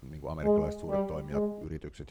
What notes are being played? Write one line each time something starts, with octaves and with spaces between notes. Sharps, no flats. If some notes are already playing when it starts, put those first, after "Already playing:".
G#3
G3
G#3